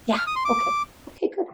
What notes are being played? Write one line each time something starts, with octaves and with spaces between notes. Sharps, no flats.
F6
D#6
C6
D6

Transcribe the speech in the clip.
Yeah. Okay. Okay, good.